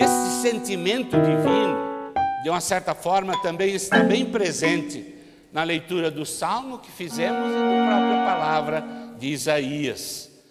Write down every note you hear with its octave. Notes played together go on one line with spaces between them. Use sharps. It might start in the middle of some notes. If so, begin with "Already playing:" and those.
B3 F#4 F#5 G5
D#3 E4
C#4 A4 B4
G5
B5
F#3 A3 A#3 C4 A4 C5
D4
A#3 C#4 A#4 F#5